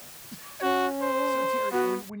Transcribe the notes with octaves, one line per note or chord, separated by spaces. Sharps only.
C#4 F#4
C5
B3 F#4